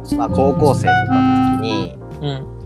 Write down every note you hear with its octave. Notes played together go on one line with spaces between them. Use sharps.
D4
F#2 B2 F3 F#3
G#2 C3 E3
F#5
C4
E4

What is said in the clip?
まあ、高校生とかの時にうん。